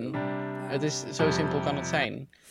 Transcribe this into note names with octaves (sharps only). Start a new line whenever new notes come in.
C3 G3 D4
F2 C3 G3